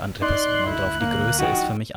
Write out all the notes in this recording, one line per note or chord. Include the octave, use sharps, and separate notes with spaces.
D#4 D5 C6 F#6
D2 E4 F#6
A#2 A#3
F3 D#4 F#4 G5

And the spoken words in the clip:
andere Person dann drauf. Die Größe ist für mich